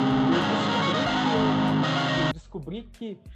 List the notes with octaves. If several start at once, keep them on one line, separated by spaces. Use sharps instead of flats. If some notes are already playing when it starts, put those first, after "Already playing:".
Already playing: C#3 G#3 C4
G#2 D#3 F#3 C#4
G#4
A#4
C#5
D#5
G#2 D#3 F#3 C4 D#4 F5
F#5
G#5
C3 D#3 F#3 C#4 D#5
F5
D#5